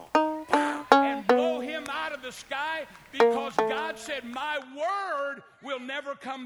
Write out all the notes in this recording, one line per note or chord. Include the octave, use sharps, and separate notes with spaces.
D#4
D4
C#4
B3
A#3
A3